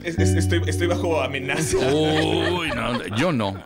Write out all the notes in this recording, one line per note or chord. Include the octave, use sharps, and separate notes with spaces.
F#2 D4 F#4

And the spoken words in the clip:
Es- es- estoy, estoy bajo amenaza. Uy, no, yo no.